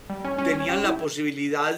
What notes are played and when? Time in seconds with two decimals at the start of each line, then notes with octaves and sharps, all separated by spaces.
0.10 G3
0.24 C#4
0.38 C#4
0.54 C#4
0.69 G4
0.84 E4